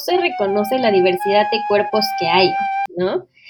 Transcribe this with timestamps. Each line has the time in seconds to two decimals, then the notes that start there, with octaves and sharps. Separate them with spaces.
0.11 G5
0.29 F#5
0.46 G#5
0.50 G5
1.19 G#5
1.91 G5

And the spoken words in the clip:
se reconoce la diversidad de cuerpos que hay, ¿no?